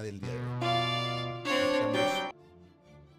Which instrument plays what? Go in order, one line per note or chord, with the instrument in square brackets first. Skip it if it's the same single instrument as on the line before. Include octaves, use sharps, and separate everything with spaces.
[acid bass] B2
[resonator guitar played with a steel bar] F4 [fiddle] D5 F5
[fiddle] C4 C#5 [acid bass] D4
[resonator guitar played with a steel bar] F#3 G3 [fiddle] G5